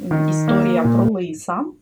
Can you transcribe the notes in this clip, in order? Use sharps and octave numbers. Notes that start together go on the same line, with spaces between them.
D#3
A#3
A#2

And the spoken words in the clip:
історія про лиса.